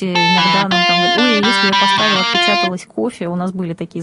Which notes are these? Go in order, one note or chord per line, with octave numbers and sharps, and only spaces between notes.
A4
E3
F4
D4
G3
G3
D#3
A#3
F4